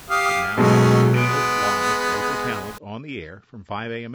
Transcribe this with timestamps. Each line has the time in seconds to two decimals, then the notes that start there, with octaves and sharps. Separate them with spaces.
0.10 G4 F5 D#6
0.57 B2 F#3 G#3 A3 C#4 D#4
1.14 G#3 B3 D7